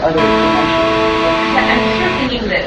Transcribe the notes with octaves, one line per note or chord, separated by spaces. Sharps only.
B2 F3 A3 E4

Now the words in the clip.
other dimensions. I'm sort of thinking that